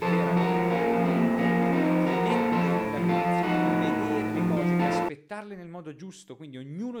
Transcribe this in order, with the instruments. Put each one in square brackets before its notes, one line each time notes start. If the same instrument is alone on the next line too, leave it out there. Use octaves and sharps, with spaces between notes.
[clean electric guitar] F3 A4 C5
F3
F#4 A#4
F3
A#2 A#3 C#4
F3
A3 C4
A#2
F3 A#3 C#4
F3
C4 D#4
F3
F3 F#4 A#4
A#2 A4 C5
F3 A4 C5
A2
F3
F4 A4
F3
F3 D#4 F#4
A2
A2
A2
F3
F3
A2 F4 A4